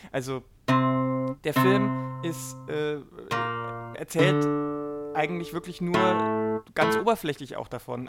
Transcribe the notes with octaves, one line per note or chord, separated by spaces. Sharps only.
C3 C4
C3 C4
A#2 A#3
D3
A2 A3
A2 A3